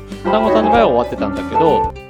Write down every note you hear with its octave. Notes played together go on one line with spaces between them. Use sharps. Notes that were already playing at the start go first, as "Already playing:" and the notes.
F4 G4 C5 B5
D#4 F#4 G4 C#5
C5 G#5
D4 D5
C#4 D4
A4 B4 A5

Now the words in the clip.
単語さんの場合は終わってたんだけど